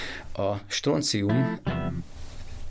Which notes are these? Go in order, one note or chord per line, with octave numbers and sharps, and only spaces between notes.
F3 A3 E4
E2 C3 F3 G3 B3 E5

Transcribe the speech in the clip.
A stroncium